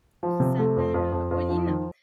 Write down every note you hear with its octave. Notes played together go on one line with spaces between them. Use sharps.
F3
C3
A3
F2
F2
F2
F2
F3
D#3